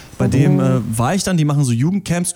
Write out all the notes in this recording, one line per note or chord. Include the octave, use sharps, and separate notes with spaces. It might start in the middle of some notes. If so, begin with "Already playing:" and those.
G3
F#2
B2
D#3
F#3